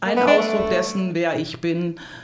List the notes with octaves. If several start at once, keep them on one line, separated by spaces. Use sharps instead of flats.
A#3
B3
D4
A3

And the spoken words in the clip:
ein Ausdruck dessen, wer ich bin.